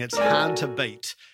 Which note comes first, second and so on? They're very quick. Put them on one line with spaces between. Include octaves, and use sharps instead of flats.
A#4 D5 G#5 A4 F#4